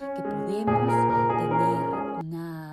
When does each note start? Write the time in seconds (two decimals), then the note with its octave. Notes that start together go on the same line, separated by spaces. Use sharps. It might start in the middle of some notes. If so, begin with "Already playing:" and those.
Already playing: C#4
0.25 G#3
0.67 A#2 G#4
0.88 A#4
1.09 A#2 A#4
1.29 G#4
1.51 C#4 A#4
1.72 A#4
1.93 G#3 G#4